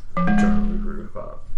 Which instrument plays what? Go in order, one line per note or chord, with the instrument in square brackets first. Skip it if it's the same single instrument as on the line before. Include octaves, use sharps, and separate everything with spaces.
[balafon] F3
G#3
G#3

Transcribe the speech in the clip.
generally agree with that.